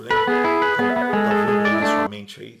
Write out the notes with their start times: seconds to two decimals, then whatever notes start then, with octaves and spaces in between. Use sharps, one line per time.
0.10 A4 B4
0.27 B3 G#4
0.44 E4
0.62 B4
0.79 B3 G#4
0.90 E5
0.96 B3
1.02 B4
1.08 G#4
1.13 G#3 A4
1.31 G#4 A4
1.47 G#3 G#4
1.65 D5
1.70 E4
1.81 A3 D4